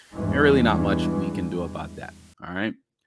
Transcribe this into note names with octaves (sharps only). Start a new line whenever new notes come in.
E2 G2 E3 G#3